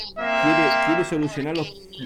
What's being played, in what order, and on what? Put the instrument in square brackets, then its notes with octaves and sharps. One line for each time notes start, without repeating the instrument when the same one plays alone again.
[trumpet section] A#3 C4 E5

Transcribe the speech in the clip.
quiere quiere solucionar los,